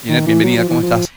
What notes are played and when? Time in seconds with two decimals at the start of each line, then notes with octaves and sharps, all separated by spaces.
0.09 D#3
0.27 E3
0.43 F#3
0.57 F3
0.69 E3
0.83 F3